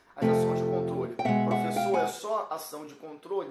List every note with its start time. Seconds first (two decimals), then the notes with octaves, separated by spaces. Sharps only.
0.22 F2 C3 F3 A3
1.19 G5
1.25 B2 G#3 E5 F#5
1.51 E5 F#5
1.76 F5 G5
1.93 F#5 G#5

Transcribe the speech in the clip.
as ações de controle. Professor, é só ação de controle?